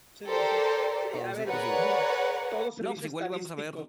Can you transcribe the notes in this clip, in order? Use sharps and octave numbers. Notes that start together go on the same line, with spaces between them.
G4 A4 A#4 C5 D5
G#4 A#4 B4 C#5 D5 F#5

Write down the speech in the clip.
sí, sí, sí. Sí, a ver, pues, igual. todos no, pues igual vamos a ver.